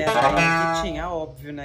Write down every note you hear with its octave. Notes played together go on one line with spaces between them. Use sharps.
A3
A#2
C3
G2
E3